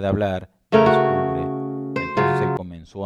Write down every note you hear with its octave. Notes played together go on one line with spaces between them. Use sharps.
C#3 A3 C#4 A#4
F#4
C5
C#3 F#3 F4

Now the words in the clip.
de hablar te descubre. Entonces él comenzó